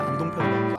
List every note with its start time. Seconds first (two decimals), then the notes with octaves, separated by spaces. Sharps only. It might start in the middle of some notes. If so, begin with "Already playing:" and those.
Already playing: G2 D3 F3 A3 D5
0.40 A2 G3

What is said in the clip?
안동 편을 하면서